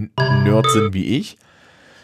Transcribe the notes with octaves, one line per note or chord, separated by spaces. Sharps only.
C3 B5 G#6
A4 D#6